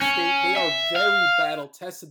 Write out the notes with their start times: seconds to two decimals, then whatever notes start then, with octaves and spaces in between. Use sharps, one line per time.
0.02 C#4
0.56 E5
0.96 F5